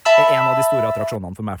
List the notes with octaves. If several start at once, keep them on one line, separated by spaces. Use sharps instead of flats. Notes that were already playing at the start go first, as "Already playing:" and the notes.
E5 A5 B5 E6